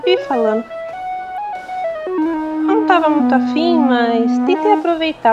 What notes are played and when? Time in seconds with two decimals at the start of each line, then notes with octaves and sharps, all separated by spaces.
0.03 B4
0.17 C#5
0.33 D#5
0.48 E5
0.70 E5
0.93 F#5
1.38 G#5
1.53 F#5
1.68 F#5
1.84 E5
1.95 D#5
2.07 F#4
2.18 D#4
2.26 E4
2.34 D#4
3.19 B3
4.47 C#4
4.55 D#4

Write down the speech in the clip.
vive falando. Eu não tava muito afim, mas tentei aproveitar